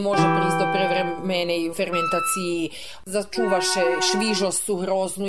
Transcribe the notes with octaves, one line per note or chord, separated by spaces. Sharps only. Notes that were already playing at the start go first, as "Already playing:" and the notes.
E3 G4 G5
E6
F#4 A#5